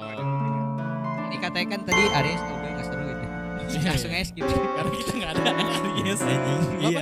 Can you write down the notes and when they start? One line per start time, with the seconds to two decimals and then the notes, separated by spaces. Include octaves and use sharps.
0.02 E6
0.17 C#3
0.39 A3
0.78 E3
1.04 C6
1.17 D4
1.60 A3
1.92 A#1 E2 D3 F3 A3 F#5 C6 C7
4.41 C4 C#4 G4
5.34 E3 C#4 D4 F#4
6.20 F#3 C4 D4 E4 F4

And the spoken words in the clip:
nggak diurutin ya. Ini katanya kan tadi Aries ah udah enggak seru gitu. Iya, Langsung iya. aja skip skip. Karena kita nggak ada yang Aries. Anjing. Lo apa Iya.